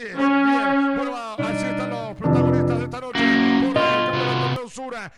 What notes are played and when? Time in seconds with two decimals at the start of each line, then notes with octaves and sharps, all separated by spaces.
0.16 C#4
1.39 B2 G3 D4 D#4
2.24 F2 C3 E3 D4
3.15 F#3 A#3 C#4 E4 F#4
3.76 G1 B2 F4 D#5
4.13 C3 B3 F#4